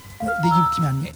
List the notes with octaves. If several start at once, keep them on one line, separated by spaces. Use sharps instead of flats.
F5
F6
F5
A#5
E6